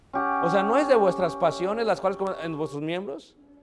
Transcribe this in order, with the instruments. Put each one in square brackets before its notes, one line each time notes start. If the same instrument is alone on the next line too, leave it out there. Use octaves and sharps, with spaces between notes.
[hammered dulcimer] C#4 G4 F#5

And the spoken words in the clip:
O sea, no es de vuestras pasiones las cuales en vuestros miembros.